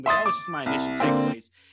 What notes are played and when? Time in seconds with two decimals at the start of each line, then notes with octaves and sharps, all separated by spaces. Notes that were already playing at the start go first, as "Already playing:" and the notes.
0.06 E5 C6 D#6 A6
0.26 D6
0.66 C2
1.00 D3 A#3 C4